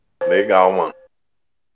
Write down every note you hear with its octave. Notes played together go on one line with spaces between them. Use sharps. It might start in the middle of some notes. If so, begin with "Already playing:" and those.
C5